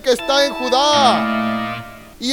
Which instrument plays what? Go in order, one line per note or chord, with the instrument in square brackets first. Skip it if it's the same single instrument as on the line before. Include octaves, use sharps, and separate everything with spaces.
[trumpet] E4 [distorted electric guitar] A5
[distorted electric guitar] A#2 [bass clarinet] A3 [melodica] D5 D#5 F5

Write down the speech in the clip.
que está en Judá y